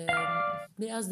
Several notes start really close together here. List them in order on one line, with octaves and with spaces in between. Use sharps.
F5 F6 D6 D5